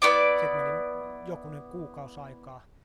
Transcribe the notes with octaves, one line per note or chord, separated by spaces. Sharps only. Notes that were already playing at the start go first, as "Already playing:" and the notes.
B3 E4 D5 D6